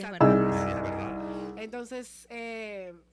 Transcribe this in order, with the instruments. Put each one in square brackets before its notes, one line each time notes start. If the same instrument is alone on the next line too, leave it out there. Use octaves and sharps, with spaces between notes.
[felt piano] C2 D#4 G#4 E6